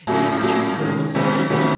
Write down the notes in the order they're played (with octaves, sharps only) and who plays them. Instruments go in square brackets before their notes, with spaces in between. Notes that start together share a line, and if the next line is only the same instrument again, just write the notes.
[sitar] A2 [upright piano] C#3 F#3 A3
[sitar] G#2
[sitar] A2 [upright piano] C#3 F#3 A3
[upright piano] D#3 G#3 C#4
[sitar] B2 [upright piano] D#3 G#3 C#4
[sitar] B2 [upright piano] D#3 A3 C#4 F#4